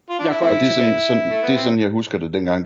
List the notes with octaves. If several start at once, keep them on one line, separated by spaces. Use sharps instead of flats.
F4
D4
E4
A3 C4 E4
A3
B3
C4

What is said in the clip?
jeg går og ikke det er, sådan, sådan, det er sådan, jeg husker det dengang,